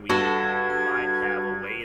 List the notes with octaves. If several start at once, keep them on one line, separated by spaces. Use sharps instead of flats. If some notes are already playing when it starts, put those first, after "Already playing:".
G2 F#4 A4 G#6